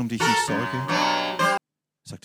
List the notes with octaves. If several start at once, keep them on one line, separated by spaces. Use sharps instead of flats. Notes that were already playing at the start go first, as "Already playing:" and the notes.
F#4 A4 A#4
F#2
G2 B2 F#3
G3 C5